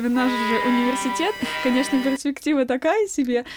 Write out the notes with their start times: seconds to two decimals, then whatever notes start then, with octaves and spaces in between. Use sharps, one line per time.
0.15 G#3 B5
0.62 G3
1.08 B5
1.40 D#3
1.71 G3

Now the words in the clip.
в наш же университет. Конечно, перспектива такая себе.